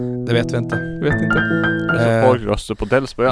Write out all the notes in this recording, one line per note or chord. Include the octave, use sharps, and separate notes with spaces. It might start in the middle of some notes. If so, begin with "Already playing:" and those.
Already playing: B2
E3
E3 G6
A2 A6
F6
G6
E3
G6
E3 F6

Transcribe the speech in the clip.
Det vet vi inte. Vet inte Jag såg Eh, folk rösta på Delsbo ja.